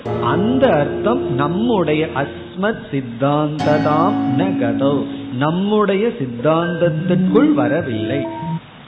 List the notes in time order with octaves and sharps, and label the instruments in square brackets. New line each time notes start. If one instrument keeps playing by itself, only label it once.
[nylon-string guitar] F2 A#2 E3 G#4
[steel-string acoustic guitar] A2 C#4 F#5
[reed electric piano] B4
G6
D#3
F#3
F#3
D4
G6
G#2
E4
E5
A#5
E3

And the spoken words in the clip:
அந்த அர்த்தம் நம்முடைய அஸ்மத் சித்தாந்ததாம் ந கதோ நம்முடைய சித்தாந்தத்திற்குள் வரவில்லை.